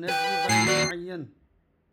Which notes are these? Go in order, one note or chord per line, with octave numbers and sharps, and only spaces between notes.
B4 G5
A2 G#5 C7
D#2 F#4 D5